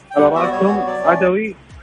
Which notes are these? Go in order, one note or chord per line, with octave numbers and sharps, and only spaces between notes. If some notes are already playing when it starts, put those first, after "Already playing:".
G5
G3 F#5
B3 F#4 E5
D5
G3 C#5
B3 F#4
F#3 D5
A3 C#4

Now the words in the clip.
على رأسهم عدوي